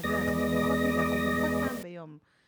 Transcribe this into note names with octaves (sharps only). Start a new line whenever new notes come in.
E2 G#3 B3 D5 D#5 A#6